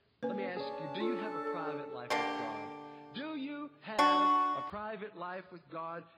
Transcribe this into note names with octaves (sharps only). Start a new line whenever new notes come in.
A#3 C#4 B4 G#5
C#4 D4 G#4 C#5 A5
F4 A4
D3 A#3 G4
D4 F#4